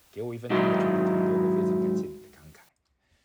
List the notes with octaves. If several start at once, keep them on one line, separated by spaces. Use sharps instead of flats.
G#2 D#3 F#3 G#3 D#4 E4